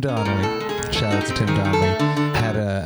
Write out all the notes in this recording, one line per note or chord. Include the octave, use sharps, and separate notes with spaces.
C#4
A#4
A2
B2 A4
G#3
G#4
B2
A3 A4
D#4 F#4
G4
C4
D#3 G#4
D#3
A4
A3
D3
D3
F#3